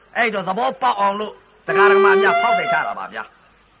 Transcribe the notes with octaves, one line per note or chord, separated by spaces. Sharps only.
G4
F5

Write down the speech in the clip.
အဲ့တော့သဘောပေါက်အောင်လို့တရားဓမ္မများဖောက်စေချတာပါဗျာ